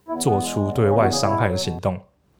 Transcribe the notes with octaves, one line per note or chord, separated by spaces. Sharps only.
E2 E4
E2 B3
G#3
E2
C#3
E2 C#4
F#4
C#3
G#4
B2 E4
F#3
B2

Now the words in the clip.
做出对外伤害的行动。